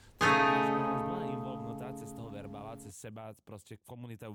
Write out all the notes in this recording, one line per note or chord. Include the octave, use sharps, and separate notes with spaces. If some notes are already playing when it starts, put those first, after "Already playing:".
C#3 A3 D#4 G#4